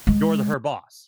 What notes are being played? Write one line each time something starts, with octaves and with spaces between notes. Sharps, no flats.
G#3